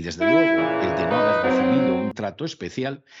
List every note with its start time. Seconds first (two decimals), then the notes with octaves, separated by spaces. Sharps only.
0.21 E4
0.56 A#2 C#3 E3
1.09 D#4 B4
1.42 F#3 C4